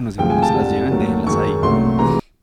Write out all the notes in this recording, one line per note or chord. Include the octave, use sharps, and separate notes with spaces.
D2 C3 F3 G#3 G5
G#5
A5
F2 D3 G3
D#2 D#3 F#3 A3
F#2 D#3 G#3 C#6
C2 A#2 F#3 A3 C6
C3 E3 G#3 A#5